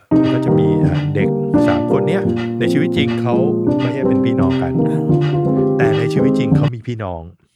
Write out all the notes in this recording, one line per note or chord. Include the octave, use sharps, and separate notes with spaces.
C3 D#4
D#3 G3 A#3
D3
G3 A#3
A#2 D4
G3 A#3
A#2
F3 C4
A#2
F3 G#3
C3 D4
G3 C4
C3
D#3 A#3
D3 F4
F4
G#3 C4
G4
D#3 G4
G#3 C4
D3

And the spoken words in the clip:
มันก็จะมีอ่าเด็กสามคนเนี้ยในชีวิตจริงเขาไม่ใช่เป็นพี่น้องกันอ่าแต่ในชีวิตจริงเขามีพี่น้อง